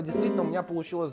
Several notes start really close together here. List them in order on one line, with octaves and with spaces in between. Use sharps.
A#3 C4 G3 G#3